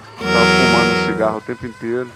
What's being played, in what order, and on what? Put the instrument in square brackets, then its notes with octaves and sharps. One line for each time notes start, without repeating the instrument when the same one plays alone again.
[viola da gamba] E2 F#3 A#4